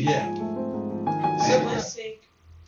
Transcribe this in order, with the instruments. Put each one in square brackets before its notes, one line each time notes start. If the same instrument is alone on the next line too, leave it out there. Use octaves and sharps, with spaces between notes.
[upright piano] G#2 [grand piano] G#5
[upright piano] F3
A3
C4
G#2
F3
[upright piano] D#3 [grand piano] G#5
[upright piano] F#3 [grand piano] G#5
[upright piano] A3 [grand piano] G#5
[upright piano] D#3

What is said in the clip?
Yeah. And, Realistic.